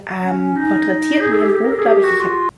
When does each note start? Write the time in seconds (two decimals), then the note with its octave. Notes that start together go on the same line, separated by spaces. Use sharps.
0.23 C#4
0.56 D#4
1.21 G#4
1.33 A4
1.43 G4
1.63 A#4
1.71 A4
1.79 G#4
1.86 G4
2.03 F#4
2.19 F4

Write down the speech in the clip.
ähm, porträtiert in ihrem Buch, glaube ich, ich habe